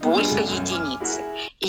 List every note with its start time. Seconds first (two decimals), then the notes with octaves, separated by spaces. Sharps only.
0.01 A#3 B3 D#4
0.14 G3 D4 F4 G#4
0.29 C#2 A3
0.47 B1 F#2
0.70 G#5 D6 F6
1.00 E4 F#4 G#4 A#4 E5 F#5